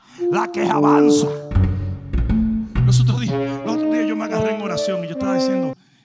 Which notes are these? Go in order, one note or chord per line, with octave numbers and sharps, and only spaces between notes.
F4
D3
C#2 F#2
C#3
A#1 D#3
A3
B2 D3
C#3
D#4
A3
D5
C4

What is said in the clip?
la que avanza. Los otros días, los otros días yo me agarré en oración y yo estaba diciendo,